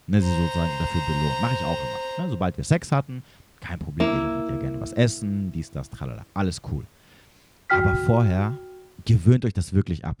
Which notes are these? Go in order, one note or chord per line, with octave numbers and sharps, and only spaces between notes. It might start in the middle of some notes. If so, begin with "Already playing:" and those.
C5 A#5
A#3 E4
F#4 G5 F6 B6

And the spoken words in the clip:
Ne, sie sozusagen dafür belohnen. Mache ich auch immer. Ne, sobald wir Sex hatten, kein Problem, gehe ich auch mit dir gerne was essen, dies, das, tralala. Alles cool. Aber vorher gewöhnt euch das wirklich ab.